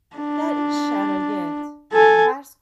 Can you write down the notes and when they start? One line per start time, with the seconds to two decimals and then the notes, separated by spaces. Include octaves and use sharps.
0.16 D4
1.93 A4 G#5